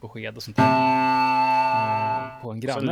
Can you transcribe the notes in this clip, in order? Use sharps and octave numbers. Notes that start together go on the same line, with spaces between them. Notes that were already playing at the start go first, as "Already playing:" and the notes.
C3 A5